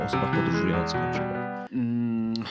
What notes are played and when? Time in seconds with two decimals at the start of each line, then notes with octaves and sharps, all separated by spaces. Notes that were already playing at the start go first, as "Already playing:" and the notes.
Already playing: C2
0.13 C3
0.33 E3
0.53 G#3
0.73 E2
0.94 B2
1.15 G3
1.35 B3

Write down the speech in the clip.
osobach podróżujących na przykład? Mm,